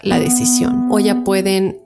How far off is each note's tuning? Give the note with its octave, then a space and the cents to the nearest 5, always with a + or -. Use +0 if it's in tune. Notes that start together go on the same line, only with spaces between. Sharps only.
B3 +10